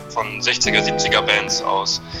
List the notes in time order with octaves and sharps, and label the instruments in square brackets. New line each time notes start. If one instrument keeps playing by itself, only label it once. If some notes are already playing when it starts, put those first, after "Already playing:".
[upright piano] D#3 G#3 F4 [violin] B4 G5